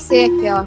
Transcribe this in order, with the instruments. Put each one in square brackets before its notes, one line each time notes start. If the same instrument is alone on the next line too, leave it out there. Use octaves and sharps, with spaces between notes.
[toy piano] F4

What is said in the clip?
ser aquela